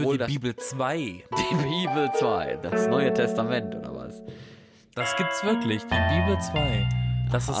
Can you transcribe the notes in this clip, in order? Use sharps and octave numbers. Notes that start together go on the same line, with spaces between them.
B4 C#5
F#4 E5 A5 B5
D5 G5
A4 A#4 D#5
F#3 A3
E4 C#5 F5
A#3
F2 A2 D#5 A5
B1 F5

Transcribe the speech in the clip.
Obwohl wird die das- Bibel 2. Die Bibel 2, das Neue Testament oder was? Das gibt's wirklich, die Bibel 2. Das Aha.